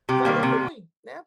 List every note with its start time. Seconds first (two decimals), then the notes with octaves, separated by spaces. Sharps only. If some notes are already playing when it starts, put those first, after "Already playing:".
0.09 C3 G4
0.25 D#3 G3 A#3
0.43 C3